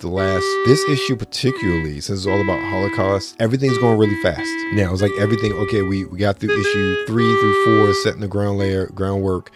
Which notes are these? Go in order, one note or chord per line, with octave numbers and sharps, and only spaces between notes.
G4
G4
E4
E4
G4
E4
E4
G#4
G4
G#4
G4
G#4
G4
E4